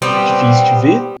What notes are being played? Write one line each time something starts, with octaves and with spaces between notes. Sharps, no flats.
G3 B3 C4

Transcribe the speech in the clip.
difícil de ver.